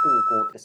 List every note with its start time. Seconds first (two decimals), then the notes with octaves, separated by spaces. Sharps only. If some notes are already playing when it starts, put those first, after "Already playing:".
Already playing: E6